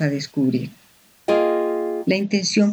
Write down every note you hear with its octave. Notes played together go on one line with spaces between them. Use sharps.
A#3 F4 G#4 D#5 G5